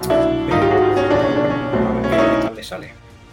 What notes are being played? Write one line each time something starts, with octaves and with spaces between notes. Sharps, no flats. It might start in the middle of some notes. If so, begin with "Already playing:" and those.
Already playing: C2 B2 F#3
D4 E4
G#1 G2 D#3 D#4 F4
F4 G4
F#4 G#4
F4 G4
C#4
E1 E2 C#3 F3 D4
C#4
D4
C#4
C2 B2 F#3 A3 C4
C#4
E4
C#4 D#4